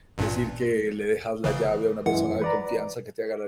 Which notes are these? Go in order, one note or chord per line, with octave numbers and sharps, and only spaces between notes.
A1 G2 A#2
G1 C#3 E3
F#2 E3 G#3 F#5
B4 D5 A#5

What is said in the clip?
decir que le dejas la llave a una persona de confianza que te haga la